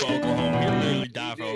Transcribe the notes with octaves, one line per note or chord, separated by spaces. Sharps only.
D4
E2
E2
B2
G3
C#3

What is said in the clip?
for Oklahoma. He He'll did. literally He die for did.